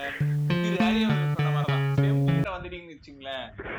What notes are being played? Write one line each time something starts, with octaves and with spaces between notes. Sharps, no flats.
D3
F3
A3
D3
D3
C#3
C#3
E3